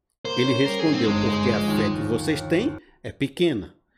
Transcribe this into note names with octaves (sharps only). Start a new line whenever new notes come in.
A#3 C5
C#4
G3 A#4
G#4
G#2
C4
G1 G#3
G1
F3
D#2